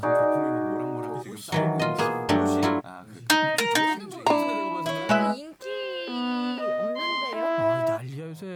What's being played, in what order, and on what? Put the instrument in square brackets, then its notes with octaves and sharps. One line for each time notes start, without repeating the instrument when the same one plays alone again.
[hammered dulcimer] D#4 F#4 G#4 D5
[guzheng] D#3 E3 F#3
F4 D#5
A#3 B3 G#4
G2 F#3 A3 D4 G4
F#3 E4 F4
[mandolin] D#4
A#4
D#4
[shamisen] D4 A#5 [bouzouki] E4
[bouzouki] E4 C#5
[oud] G#3 B4 E5
[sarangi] C5
B3
D#5
C6
E4